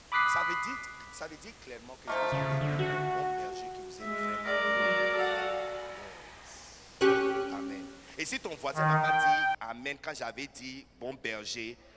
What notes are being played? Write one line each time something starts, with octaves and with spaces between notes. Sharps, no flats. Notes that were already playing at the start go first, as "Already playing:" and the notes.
B5 D6 D#6 F#6 B6 C7
F3 A3 A#3
C#3
D3
F#4
G#3 E5
A#4 D5
F#3
F#4 A4 F5 F#5
C#4 G4 C#6 F#6
D#3
G5